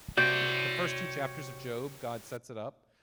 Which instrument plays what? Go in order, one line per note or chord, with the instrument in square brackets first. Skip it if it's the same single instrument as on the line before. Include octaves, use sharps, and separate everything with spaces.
[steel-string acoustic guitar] C3 [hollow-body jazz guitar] F#4 D5 [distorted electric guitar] C#5 G5 [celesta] G6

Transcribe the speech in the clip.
it, the first two chapters of Job, God sets it up.